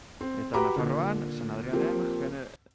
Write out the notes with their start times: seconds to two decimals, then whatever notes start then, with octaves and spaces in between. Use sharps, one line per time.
0.21 C4
0.53 F#4 G4 B4 A#5 B5 D6
0.76 A#2 D3
1.73 F3 A#3 C4 G4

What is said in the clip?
Eta Nafarroan, San Adrianen Gene-